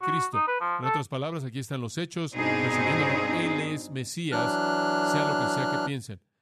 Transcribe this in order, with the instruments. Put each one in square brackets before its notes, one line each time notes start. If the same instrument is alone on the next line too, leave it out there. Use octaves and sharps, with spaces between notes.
[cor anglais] F#4
D#4
B4
F3
A4
[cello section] G2 B2 C4 D4 D#4 G#4
[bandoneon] E3 F#3 D4 F6 F#6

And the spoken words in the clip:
Cristo. En otras palabras, aquí están los hechos, resumiéndolo, Él es Mesías, sea lo que sea que piensen.